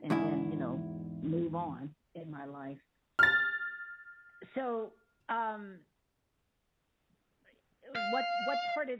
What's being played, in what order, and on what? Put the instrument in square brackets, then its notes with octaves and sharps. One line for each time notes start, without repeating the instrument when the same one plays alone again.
[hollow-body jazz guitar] E2 G#2 E4
[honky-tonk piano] F6 A6
[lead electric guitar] F5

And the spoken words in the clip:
and then, you know, move on in my life. So, um, what what part of